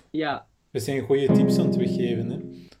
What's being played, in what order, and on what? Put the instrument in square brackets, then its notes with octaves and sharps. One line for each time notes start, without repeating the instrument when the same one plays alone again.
[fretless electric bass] C3 F3 G3 G#3